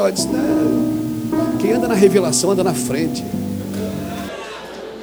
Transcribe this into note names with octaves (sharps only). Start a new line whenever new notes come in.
C2 E4
B2 D#4
D4
B2 D#4
B2
A#2
A#2
A#2
A#1
D#4
B2 E4
C#2
B2 F4
C#2
B2 G4
B2
B2
B2
C#2
B2
C#2
C#2
G1
G1
G2
G2
D#2
D3